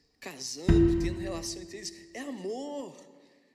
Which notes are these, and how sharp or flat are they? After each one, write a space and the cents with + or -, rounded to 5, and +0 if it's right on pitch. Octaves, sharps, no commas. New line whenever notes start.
E4 +35